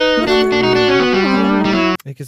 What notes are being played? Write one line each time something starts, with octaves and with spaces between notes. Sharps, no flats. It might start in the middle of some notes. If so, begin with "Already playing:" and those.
Already playing: D#4 B4
F4
D4 F#4
D4
D#4
D4
C#4
B3
G3
C4
C#4
D4
G3 D#4
F#3 E4